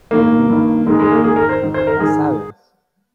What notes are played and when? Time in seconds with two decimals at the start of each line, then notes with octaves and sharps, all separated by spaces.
0.11 G2 D#3 A#3
0.49 G2 D#3
0.87 G#2 D#3 G#3
0.99 G#3
1.11 A#3
1.24 G#2 D#3 G#4
1.36 A#4
1.49 C5
1.62 G#2 D#3
1.74 C5
1.87 A#4
1.99 G#2 D#3 G#4